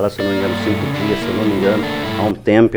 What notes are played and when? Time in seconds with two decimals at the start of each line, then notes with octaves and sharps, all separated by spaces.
0.20 A#3 D5
0.40 G2
0.60 A3
0.80 C#3
0.94 D4
1.00 G3 E4
1.22 A#3
1.42 G3
1.62 A#3
1.83 A3 D4
2.03 G2 E4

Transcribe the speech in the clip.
lá, se eu não me engano, cinco dias, se eu não me engano, há um tempo.